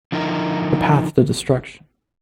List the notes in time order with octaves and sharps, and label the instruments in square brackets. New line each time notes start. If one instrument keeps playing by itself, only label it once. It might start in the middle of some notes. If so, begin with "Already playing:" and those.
[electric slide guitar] D3 F3 D#4 E4 A#4